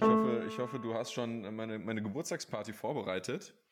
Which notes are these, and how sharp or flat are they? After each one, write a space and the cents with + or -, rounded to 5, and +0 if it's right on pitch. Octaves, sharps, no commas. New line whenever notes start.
A3 -5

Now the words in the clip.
Ich hoffe, ich hoffe, du hast schon meine, meine Geburtstagsparty vorbereitet.